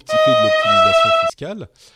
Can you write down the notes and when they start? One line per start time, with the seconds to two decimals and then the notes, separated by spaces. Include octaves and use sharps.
0.11 D#5
0.64 E5